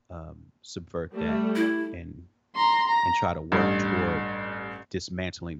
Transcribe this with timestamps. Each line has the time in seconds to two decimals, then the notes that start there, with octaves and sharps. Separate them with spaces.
1.14 G3 A3
1.55 E4
2.56 A#5 C6
2.88 A#5
3.52 A1 G2